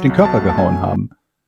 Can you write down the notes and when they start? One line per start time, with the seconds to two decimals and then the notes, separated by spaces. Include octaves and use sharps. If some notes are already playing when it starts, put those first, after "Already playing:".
Already playing: F#3
0.09 B1
0.25 B2 A5
0.42 A3
0.49 A5
0.58 F#3 G#5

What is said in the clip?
den Körper gehauen haben.